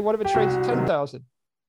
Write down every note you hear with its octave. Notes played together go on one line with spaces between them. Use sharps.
G4
C2 F#4
C3 D#3 F#3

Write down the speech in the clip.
What if it trades at 10,000?